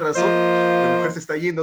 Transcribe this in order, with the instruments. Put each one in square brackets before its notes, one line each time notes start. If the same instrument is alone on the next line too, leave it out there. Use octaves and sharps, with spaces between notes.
[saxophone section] F3 A#3 F4 C5 D#5